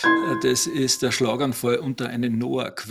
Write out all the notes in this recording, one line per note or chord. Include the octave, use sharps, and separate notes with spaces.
C6 G#6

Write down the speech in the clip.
Äh, das ist der Schlaganfall unter einen NOAC.